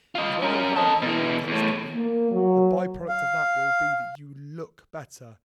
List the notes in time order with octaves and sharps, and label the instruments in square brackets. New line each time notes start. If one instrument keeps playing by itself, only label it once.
[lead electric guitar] F4 D#5
C#4 A#4
A4 D#5
B2 E3
E2 A2
[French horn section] A#3
F#3
[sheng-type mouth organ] F5